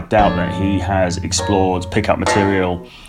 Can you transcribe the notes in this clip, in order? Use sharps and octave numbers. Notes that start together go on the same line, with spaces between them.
F2 G#2 D4 A4 C#5
A#4 C#5
B2 F4 D#5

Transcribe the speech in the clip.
doubt that he has explored pickup material